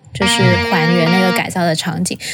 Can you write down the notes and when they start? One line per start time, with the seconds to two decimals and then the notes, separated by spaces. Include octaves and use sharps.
0.22 A#3
1.07 A#3